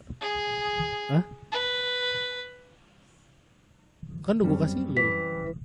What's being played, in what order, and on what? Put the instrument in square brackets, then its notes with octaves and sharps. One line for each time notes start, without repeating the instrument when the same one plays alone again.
[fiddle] G#4
B4
[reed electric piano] F#2 [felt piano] G3 C4 C#4
[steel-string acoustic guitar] E3 [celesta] B6